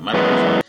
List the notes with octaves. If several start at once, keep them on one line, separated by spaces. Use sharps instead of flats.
F#2 E3 G#3 B3